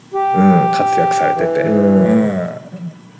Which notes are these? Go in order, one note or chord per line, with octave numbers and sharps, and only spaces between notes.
G4
E3